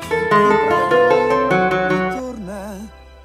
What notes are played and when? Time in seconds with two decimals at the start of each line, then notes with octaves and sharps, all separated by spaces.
0.11 A4 A#4
0.31 G#3
0.50 A4
0.70 F4
0.78 C5
0.91 F4 B4
1.10 A4 C5
1.30 C4 C#5
1.51 F#3
1.71 F#3
1.90 F#3